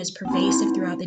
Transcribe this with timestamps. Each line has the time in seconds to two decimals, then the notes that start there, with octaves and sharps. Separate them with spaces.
0.25 A#3
0.28 C4
0.31 D#4
0.34 E4
0.36 B4